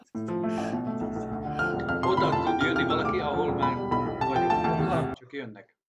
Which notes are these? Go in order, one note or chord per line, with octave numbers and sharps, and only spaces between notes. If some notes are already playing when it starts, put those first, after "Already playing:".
A2
F3
A3
A1
B2
A3
B1
B1
D2
D3
F3 F6
E1
F2 F6
C3 C6
F1 B5
F1 A5
E2 G5
C3 F6
E3 F6
E1 E6
D2 D6
D3
F3
E1
B2 B5
G3
B1 B5
B1
C3 A5
F3 G5
D2 A5
D2 A5
E2
C3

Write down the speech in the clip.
oda tud jönni valaki, ahol már vagyok, hozzám csak jönnek.